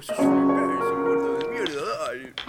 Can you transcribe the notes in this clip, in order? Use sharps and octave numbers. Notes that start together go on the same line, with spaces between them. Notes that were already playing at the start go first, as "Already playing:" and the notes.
D#5
C#2 C#3 F#3 C#5
C#5
A#4
A#4